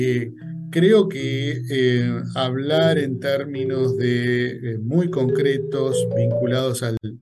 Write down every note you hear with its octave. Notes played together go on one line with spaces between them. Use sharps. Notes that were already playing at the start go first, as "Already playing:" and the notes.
Already playing: D#4
C3 E3
B2 E4
A#2 F3
G4
A2 F3 F#4
A2 E3 G4
F#4
G4
B2
F#4
C3 D#3 G4
G#4
G4
G#4
A4
A#2 F3 B4
C#5
D5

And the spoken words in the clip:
Creo que hablar en términos de muy concretos vinculados a